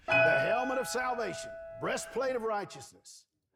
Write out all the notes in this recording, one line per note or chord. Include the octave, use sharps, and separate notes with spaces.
E5 G#5 F#6 D#7